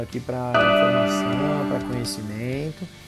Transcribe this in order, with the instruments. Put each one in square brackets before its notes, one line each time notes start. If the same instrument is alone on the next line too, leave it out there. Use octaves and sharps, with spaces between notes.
[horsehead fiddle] G3 D4 [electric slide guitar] D5 [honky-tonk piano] E5 D#6 F#6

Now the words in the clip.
aqui para informação, para conhecimento,